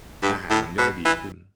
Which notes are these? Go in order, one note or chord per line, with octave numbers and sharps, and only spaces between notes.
G2
A2
B2
E3